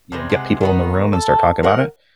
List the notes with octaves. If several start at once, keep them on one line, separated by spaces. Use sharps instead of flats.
C3 G3 G#3
C3 G#3 F#5
D#3 B3 D#4
A4
A#4 F5 F#5